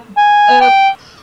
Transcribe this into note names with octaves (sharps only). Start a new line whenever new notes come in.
G#5
G5